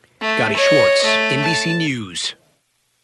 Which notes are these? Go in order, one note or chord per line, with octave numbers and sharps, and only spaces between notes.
A3
C#5 D#5
A3
A5